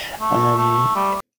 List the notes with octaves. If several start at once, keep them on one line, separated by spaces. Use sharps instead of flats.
A3
A3
G3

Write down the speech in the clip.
Ähm,